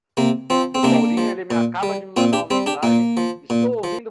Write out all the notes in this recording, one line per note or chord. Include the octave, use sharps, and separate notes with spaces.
C3 A#3
F3 C4
C4
C3 A#3 D4
F3
A#2
G3
A#2 C4 F4
D4 G4
G3 C4
D4 G4
A#2 A#3
F3
A#2
F3